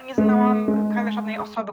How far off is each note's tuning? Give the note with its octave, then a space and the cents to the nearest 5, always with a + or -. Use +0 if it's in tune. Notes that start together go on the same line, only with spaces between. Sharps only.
G#3 +40
G#3 +25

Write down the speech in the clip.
nie znałam prawie żadnej osoby,